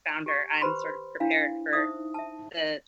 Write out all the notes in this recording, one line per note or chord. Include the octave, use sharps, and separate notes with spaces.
G4 C#6
G4 B4 C5 B5 C6
D4 E4 F5
D#4 C5 E5 D#6
E5 A5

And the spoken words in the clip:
founder i'm sort of prepared for the